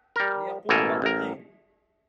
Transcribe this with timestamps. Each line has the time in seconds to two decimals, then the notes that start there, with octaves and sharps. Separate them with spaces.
0.16 G3 A#4
0.69 A1 B2 A#3 A4 A#4 G#5
1.02 A1 A#4